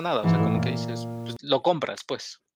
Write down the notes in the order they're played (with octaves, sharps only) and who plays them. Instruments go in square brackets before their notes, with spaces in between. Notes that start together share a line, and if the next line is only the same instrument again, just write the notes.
[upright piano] G#2 G#3 [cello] E3
[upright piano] A2 A3
A#2 A#3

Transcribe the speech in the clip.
nada, o sea, como que dices, pues lo compras, pues.